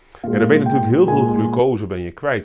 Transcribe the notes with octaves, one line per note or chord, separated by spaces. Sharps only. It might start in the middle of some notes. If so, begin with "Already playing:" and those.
A#2 G#3 F5
G5
A#2 G#3 G#5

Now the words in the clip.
ja, dan ben je natuurlijk heel veel glucose ben je kwijt.